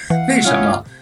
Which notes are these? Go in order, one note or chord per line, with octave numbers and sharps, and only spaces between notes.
E3 F5 F#5
C#4 E4 F4 D#6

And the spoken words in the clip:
为什么？